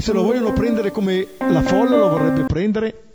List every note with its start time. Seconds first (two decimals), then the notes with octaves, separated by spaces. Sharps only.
0.08 A3
0.27 B3
0.47 C4
0.65 D4
1.41 C4
1.66 C4
1.92 D4
2.17 C4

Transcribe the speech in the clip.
se lo vogliono prendere come la folla lo vorrebbe prendere,